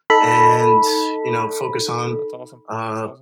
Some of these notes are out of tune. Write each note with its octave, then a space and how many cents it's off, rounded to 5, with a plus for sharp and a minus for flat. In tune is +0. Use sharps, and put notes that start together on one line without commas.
D#4 +0 A4 +0 B5 -10